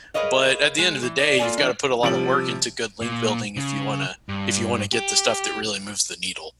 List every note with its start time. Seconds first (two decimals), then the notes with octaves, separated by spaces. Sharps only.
0.14 G#4 A#4 B4 C#5 D#5 F5
0.79 G#3
1.02 E3
1.19 D5
1.39 A#3 F4 A4 D5 G#5
1.58 E3 D4
2.03 C3 F3 G3 D7 F#7
3.02 A#2
3.57 C#3
4.29 G2
4.93 G4